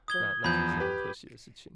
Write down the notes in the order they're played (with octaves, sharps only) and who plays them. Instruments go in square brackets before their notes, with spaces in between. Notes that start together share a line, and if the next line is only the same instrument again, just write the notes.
[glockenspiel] D#6 G#6 G7
[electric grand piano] E2 F3 [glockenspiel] B5 G6
[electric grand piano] G4 B4